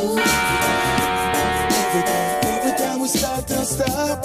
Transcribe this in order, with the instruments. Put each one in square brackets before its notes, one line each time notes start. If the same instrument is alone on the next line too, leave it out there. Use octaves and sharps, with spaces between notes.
[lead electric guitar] F#4 A#4